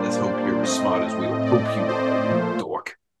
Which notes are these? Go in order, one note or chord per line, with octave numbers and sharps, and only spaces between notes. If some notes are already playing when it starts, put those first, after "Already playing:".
Already playing: A#2 G3 A#3 D4 C5 D5
A2 A3 C4 D#5
D5
C5
A#2 F3 A3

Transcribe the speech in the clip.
Let's hope you're as smart as we all hope you are, you dork.